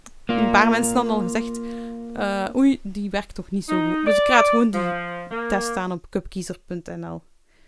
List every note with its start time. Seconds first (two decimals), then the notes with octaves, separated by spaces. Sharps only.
0.29 A#3 F4
3.69 D#4
4.06 D5
4.73 F3
5.31 A#3